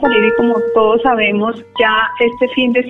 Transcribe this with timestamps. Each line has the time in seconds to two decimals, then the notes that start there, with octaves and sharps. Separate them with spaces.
0.05 A#4 A#5 F6 A6
1.76 B5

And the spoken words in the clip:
salir y como todos sabemos, ya este fin de